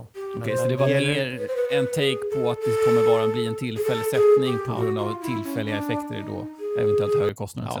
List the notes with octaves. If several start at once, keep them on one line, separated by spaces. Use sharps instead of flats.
G4
C5
C#5
B4
C5
B4
B4
G#4
A4
A4
G#4
A4
G#4
G4
F#4
F4
E4
C#4
D4
D#4
G#4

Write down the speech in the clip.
Okej, okay, så det var gäller... mer en take på att det kommer vara bli en tillfällig sättning på ja. grund av tillfälliga effekter då, eventuellt högre kostnader ja.